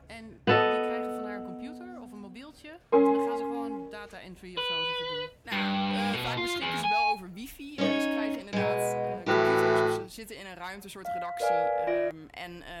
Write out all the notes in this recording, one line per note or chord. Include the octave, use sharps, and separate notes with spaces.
B3 A4 D#5
C#4 A#4 G#5 C6
B4
G2
B2
F4
E2
G#5
C#4 D#4 C#5
B2 G#3
A2 E3 F#4 G4
F5
A#4 B4 D5 F5 G#5
F4 D5 E5 A#6 D7